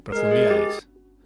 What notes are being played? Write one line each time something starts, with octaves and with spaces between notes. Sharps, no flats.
G#3 A#4
G#4
G4